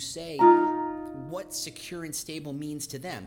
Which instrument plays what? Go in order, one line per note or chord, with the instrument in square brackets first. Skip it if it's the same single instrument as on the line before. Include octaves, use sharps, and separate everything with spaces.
[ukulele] D#4 F4 A#5